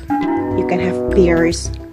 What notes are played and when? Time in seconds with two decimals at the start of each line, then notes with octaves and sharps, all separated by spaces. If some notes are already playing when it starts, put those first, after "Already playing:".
0.10 D4
0.21 F#4
0.28 B2 E4
1.28 F#4